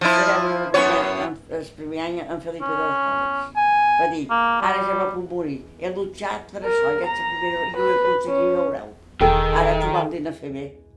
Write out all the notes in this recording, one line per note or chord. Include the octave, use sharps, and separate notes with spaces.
F3 E4
F#2 B3 C#5
C#4
G#5
A#3
G3
A#4
A#5
B4
C#4
E1 D#3 G#4 A4 G5